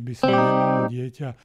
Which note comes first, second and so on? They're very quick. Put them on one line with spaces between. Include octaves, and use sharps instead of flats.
C4 G3 G4 D#4